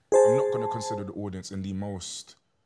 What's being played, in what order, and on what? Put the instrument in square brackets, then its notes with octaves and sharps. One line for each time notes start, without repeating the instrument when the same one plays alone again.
[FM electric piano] G#4 C5 A5